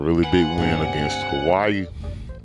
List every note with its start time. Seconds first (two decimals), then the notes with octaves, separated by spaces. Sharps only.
0.23 B4 F#5 G#5
0.58 G2 C3 A#3 D4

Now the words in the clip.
really big win against Hawaii,